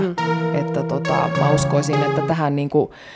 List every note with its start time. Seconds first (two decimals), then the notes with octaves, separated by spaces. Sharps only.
0.17 E3 A#3 E4 A#4
1.05 C#5
1.34 C#3 G3 C#4 F4 C#5
1.93 G#4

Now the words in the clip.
Mm. Että tota, mä uskoisin, että tähän niin kuin